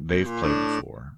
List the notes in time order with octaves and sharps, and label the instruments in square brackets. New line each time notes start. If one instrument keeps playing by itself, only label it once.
[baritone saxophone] B2
A#2
[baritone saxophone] A2 [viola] D4